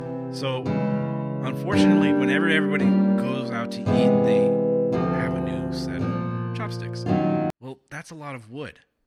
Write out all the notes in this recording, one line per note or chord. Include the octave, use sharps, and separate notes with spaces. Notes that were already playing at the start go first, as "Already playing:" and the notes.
Already playing: C3 E3
C#3 E3 G#3
G3 A#3 D4
G3 A#3 C#4 F4 A#4
C3 E3 G#3 B3
D2 C3 F3
A#2 F3 A#3
D#3 F#3 A#3 C#4 F4